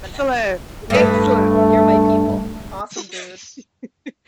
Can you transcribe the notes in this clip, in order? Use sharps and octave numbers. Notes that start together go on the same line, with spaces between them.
G2 A3 B4